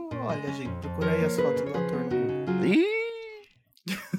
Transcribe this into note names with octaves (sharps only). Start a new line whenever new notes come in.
A#2
G#3
C#4
F2
F2
F3 A#4 C#5
A#3
C#3 G#4 B4
C#3
C#5
F3 G#4 B4
B3
C#3 D#4 F#4
C#3
F#3 F4 G#4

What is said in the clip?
Olha, gente, procura aí as fotos do ator no Google. Ih!